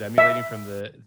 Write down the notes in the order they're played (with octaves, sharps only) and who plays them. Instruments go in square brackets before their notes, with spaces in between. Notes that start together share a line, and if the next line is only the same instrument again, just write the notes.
[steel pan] E5